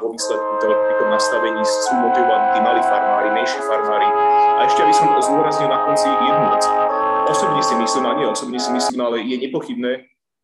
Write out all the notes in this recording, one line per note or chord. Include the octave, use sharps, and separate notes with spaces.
D#4 A4 C5
C4 E4 C5 F#5
C#4 E4 G#4
C4 D#4 G#4 D#5
C4 D#4 A4 C#5
C#4 E4 G#4 D#5 F#5